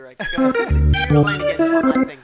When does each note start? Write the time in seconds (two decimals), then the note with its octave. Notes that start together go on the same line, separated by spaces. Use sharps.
0.21 G#6
0.38 C4
0.55 A#4
0.70 D2
0.94 G5
1.10 D3
1.27 F6
1.39 D5
1.59 E4
1.83 C4
1.95 C4